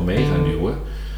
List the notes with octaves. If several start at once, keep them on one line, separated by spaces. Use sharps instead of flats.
D3